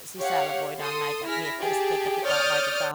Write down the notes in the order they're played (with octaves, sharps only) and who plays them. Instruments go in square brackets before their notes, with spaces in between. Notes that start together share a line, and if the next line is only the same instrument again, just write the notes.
[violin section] G4 C#5 F5 F#5
A4 C6 D#6
E4 G#4 F6 A#6 B6
G4 G#4 A5
C#5 D5 D#6 F6 G6 A6